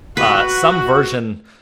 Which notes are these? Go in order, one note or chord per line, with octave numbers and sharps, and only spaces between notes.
F#4 B4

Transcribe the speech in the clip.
uh, some version